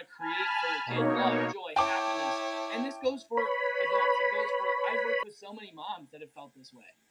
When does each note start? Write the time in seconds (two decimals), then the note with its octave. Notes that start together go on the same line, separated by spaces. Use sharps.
0.19 G#5 A5 B5 F6
0.86 B2 A#3 D#4 C#5
1.76 E4 C#5 G5 A5 D6
3.37 B4 C#5 B5